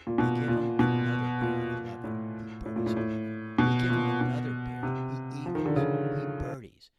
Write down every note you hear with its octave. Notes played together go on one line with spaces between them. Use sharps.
A#2
B2
A#2
B2
A#2
A2
A2
A#2
A2
A2
B2
A#2
B2
C3
F3
D#3
D3
C#3